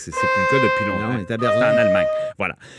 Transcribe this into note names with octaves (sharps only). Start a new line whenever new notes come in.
C5
D#5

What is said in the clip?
C'est, plus le cas depuis longtemps. Non, il est à Berlin. C'est en Allemagne. Voilà.